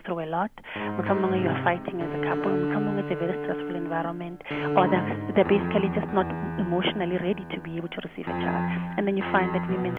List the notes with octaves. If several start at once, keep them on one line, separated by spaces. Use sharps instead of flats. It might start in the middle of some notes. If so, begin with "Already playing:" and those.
G#2
G#2
C3
D3
D3
D3
G#2
E2
F2
E2
E2
F2
F2
B2